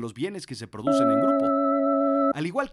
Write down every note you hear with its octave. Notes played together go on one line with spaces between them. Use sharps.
C#4 E5